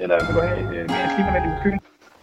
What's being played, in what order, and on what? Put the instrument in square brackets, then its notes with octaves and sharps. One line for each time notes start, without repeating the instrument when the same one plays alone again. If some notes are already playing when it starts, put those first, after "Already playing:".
[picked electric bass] A1 F2 G#2 [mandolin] F5
[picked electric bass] A#3 C#4 [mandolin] G#4 A#4 G5
[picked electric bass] F1 D2